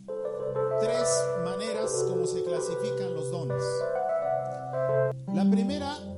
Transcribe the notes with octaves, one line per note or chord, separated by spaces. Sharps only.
A4 C5
B4 D5
A4 C5
A4 C5
C5 E5
B4 D5
E5
B4 D5
B4
A4 C5
G4 B4
F#4 A4
C5
G4 B4
B4 D5
C5 E5
F#5
E5
D5 F#5
C5 E5
A4 C5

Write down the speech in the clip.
Tres maneras como se clasifican los dones. La primera